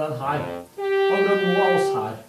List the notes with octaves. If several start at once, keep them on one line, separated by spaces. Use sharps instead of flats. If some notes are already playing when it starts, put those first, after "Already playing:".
F2
G4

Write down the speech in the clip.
den her. Akkurat nå er oss her.